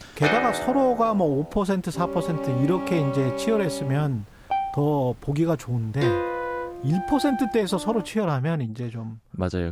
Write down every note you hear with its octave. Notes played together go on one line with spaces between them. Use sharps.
E2 C4 D4 D#4 F#4 D#5
G3 C#4
G5
F4 B4 C5 D#5
G5
D4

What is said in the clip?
게다가 서로가 뭐 5% 4% 이렇게 이제 치열했으면 더 보기가 좋은데 1%대에서 서로 치열하면 이제 좀 맞아요.